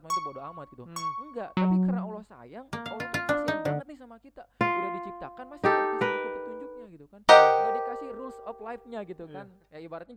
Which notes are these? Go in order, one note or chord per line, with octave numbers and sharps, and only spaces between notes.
C#6
C#6
F#3
A#3
F5
F4
F4
D4
D#4
D3
F4
D#4 G4 A4
A#4 B4
G4 A#4 C5 D#5 F#5